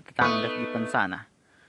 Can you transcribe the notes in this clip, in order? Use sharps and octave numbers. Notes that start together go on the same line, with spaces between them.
A3 B3 D#4 B4 C#6 D#6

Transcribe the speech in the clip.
tetangga di pensana.